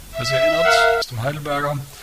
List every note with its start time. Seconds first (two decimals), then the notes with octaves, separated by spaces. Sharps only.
0.10 E5
0.64 A#4 F5 F#5